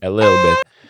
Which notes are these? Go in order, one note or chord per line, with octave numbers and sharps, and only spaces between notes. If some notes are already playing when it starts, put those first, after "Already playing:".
C5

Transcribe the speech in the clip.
a little bit.